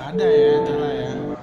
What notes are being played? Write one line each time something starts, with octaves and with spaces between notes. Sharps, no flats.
C2 C3 E3 A4
G1 G2 D3